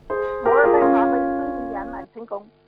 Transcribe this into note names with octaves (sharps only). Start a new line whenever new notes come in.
G#4 C5
G4 A#4
F4 G#4
C#4 F4